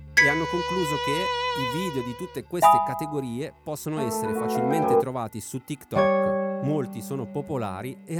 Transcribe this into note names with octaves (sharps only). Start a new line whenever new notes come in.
B4 G#6 B6 C#7
E5 G#5 B5 D#6
A3
A4
B4
F#4
F5
G5
F#2
G3 C#5 G#6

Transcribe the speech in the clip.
e hanno concluso che i video di tutte queste categorie possono essere facilmente trovati su TikTok. Molti sono popolari e